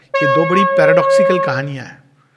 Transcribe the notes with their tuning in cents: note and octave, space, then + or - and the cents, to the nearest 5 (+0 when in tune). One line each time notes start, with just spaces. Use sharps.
C#5 -30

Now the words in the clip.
ये दो बड़ी पैराडॉक्सिकल कहानियाँ हैं।